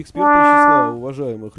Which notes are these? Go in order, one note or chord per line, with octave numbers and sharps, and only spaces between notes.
D4